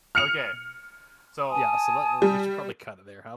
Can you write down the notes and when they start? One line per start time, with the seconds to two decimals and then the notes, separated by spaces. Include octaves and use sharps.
0.15 F6 C#7 F7
1.50 G#5 A5 D#6
2.22 G3